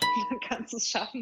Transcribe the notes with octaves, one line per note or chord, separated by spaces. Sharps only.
B5